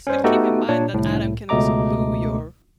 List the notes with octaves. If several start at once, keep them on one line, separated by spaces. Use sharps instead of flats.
C#4 C5
A3 B3 D#4 F#4 G4 A4
A#2 D4 C#5
C2 A2
C#2 B2 A3 D#5 A#5 D6